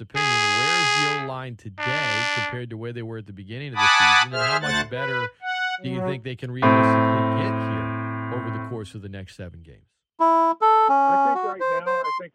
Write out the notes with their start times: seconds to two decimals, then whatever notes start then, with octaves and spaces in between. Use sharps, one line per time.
0.17 G#4
1.79 D4
3.76 F#5 G#5 A5 B5 D6 D#6
4.33 G#4 C5 E5 F6
4.62 D2 A3 C5 F#5 F#6 A6
4.91 B4
5.42 F#5
5.81 F#3
6.62 A2 C4
10.20 E4
10.61 A4
10.89 C#4
11.35 F#4
11.60 C5
11.86 C5
12.04 C6